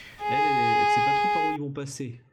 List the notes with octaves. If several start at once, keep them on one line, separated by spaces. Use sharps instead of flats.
G#4